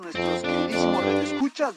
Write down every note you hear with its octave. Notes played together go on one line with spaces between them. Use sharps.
F2 C4
F2 D4
F2 D4
G2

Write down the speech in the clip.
nuestros queridísimos redescuchas,